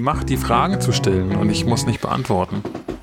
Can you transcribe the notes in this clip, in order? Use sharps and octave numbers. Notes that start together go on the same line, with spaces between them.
C2
C2
F#3
B2
C#3
F#2
E3
G#1
C#3